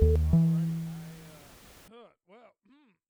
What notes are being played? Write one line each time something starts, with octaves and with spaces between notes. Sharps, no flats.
D#2
E3